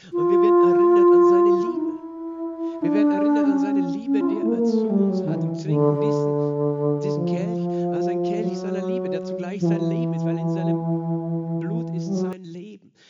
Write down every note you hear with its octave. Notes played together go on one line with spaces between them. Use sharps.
F4
F4
E4
D#4
E4
D4
C#4
C#4
F4
E4
A3
A#3
A#3
A3
G3
F#3
D#3
E3
D#3
D3
D3
F3
F#3
F3
E3
G3
F#3